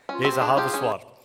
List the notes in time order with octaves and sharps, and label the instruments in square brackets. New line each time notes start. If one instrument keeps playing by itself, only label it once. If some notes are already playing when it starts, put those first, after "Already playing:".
[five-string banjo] C#4
[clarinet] F4
[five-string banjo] C4 [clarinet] F#4
[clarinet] G4
[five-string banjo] D4 [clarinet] G#4
[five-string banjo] F4 G4
C#4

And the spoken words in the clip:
Jy is 'n halwe swart.